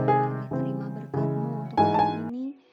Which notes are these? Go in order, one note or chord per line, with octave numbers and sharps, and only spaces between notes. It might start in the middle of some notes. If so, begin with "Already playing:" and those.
Already playing: C3 D#3 G#3 C4
G#4
C#3 E3 C4
C#3 E3 G#3
G#2 E3 G#3 G#5
A5
G#5